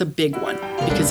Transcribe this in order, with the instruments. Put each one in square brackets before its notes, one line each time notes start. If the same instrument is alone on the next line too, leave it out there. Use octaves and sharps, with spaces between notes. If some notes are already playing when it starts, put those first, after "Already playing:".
[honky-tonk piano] E4 F#4
[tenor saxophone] G3
[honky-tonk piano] G2 G5
[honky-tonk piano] A#3 B3 G4 [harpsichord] F4 A#4
[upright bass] D2 G3 [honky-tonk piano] A2 C#4 [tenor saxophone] D4 [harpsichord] A4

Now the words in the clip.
a big one because